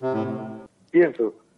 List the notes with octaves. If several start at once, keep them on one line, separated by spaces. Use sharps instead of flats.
C3
A2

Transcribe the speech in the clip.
Pienso,